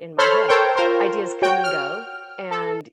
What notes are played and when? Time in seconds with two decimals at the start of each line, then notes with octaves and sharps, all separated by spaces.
0.18 A4 C5 C#5 B5 C6 F6
0.48 A4 A#4 C5 C#5 G5
0.76 F4 A#4 C5
1.42 F#4 C#5 G5
1.64 F6
2.51 A4